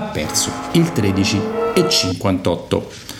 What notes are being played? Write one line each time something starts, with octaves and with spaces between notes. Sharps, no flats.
F2 G#2
A3 A4
A#4 E5